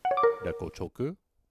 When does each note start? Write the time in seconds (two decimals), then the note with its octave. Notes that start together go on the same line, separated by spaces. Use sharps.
0.05 F#5
0.11 C#5
0.17 D6
0.23 A#4